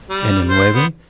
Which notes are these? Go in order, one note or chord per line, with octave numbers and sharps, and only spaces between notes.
G3
C5
B3